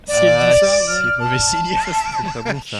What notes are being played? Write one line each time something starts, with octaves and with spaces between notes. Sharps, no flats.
D5
F6
A5